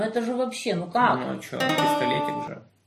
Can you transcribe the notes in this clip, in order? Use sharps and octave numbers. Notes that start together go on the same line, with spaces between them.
C4
D#4
D4